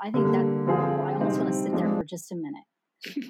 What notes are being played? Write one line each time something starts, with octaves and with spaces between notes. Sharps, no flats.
D3 G3 A#3
D3 F3 C4 F4 G#4
C3 G3 C4 D#4
F3 G#3 D4